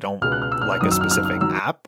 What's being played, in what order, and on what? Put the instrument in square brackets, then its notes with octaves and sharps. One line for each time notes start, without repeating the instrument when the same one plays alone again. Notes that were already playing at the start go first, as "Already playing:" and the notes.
[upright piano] C#2 B2 G#3 B3 F6
F#6
F6
E6
F6
F6
F#1 F#2 D#3 F#3 D#6
E6
F6
F6
F6
D#3 F#3 E6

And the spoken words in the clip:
don't like a specific app